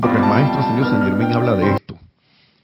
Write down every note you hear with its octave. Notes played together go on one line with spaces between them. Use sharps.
B2 G3 C4 F4 D6
A5
G5
A5
B2 B3 D4 F6
F6
G5
D5
C3 E3 G3 C5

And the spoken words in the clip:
porque el Maestro Ascendido San Germain habla de esto